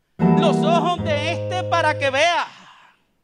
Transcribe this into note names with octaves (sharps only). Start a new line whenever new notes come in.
E3 F#3 G3 A3 A#3 A5
G#2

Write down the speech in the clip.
los ojos de este para que vea.